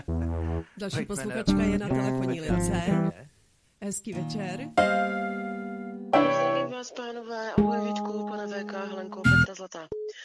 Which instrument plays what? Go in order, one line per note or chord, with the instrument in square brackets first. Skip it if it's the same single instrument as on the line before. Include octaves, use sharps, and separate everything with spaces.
[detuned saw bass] E2
[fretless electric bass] D#1 G3 D4
C3
G#1 F3
E3 G3
[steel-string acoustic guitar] A#2 D#3
[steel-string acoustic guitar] G3 A#3 B3 [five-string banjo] G#4 C5 D#5 [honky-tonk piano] F5
[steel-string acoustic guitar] C3 [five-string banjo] E3 D4 E5 [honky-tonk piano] E4 G5 [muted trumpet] C#5
[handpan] G#3 G#4
[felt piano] E1 [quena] F6